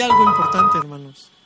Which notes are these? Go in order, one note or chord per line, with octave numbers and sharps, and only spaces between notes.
B5
D#6
D#6
D#6